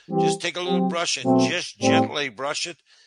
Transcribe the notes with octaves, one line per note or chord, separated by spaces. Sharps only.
E3 G3 C4 G4
F#3 C4 G4
B2 F#3 A3 C4
A2 G3 C4